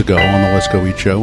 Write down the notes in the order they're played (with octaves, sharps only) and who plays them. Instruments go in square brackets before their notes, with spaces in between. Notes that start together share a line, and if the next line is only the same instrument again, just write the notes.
[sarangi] D5 [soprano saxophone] G5 [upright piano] B6 F7